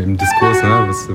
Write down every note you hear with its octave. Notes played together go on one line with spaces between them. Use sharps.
G5
A5
F#4
F#4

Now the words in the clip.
im, Diskurs, ne, was